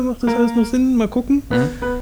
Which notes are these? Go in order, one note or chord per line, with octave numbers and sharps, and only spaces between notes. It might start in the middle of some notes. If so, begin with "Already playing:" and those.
A#3 A#4
B3 B4
B3 B4